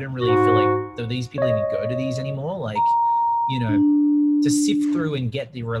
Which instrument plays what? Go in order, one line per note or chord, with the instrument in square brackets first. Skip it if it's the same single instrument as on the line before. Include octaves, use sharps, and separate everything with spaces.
[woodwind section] G#2 F#4
[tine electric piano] C#5 D#5
[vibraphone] A#5
D4